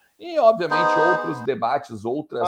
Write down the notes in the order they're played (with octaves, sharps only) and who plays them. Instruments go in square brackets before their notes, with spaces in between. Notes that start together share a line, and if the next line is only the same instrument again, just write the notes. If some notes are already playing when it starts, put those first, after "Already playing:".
[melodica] B3 D#4 G#4 C5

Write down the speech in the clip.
e, obviamente, outros debates, outras.